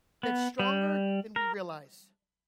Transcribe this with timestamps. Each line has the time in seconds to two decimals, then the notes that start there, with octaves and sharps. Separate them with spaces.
0.23 B3
0.60 G3
1.36 A#4